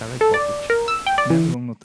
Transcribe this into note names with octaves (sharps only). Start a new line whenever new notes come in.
A4
D5
A#4
E6
G5
D5
E3